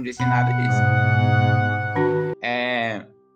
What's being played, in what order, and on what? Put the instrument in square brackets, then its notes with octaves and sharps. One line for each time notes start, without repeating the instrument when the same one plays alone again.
[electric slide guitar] B2 [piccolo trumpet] F#5 [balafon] B5
[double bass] G#2
[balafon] D#3 D4 F#4